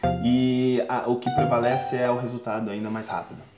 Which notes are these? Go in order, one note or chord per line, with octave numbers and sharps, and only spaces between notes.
E2 C3 F3 F5
F#5
G2 D#3 F5
F#5
G5
D#5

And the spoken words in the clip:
e a, o que prevalece é o resultado ainda mais rápido.